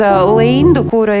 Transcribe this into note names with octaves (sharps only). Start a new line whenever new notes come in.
F4
D3 F#4
D3
F2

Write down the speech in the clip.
uh, Lindu, kura